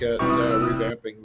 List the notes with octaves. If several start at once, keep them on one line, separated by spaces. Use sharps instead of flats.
C3 E3 G3 C#6
D#6
F#6
E6
D#6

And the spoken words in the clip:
at uh, revamping